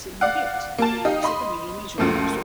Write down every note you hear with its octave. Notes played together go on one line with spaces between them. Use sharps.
D5 F5 F#5
A#3 A5
D#4 G4 D#5 F5
D#5 B5 C6
C#2 F#2 F3 A3 A#3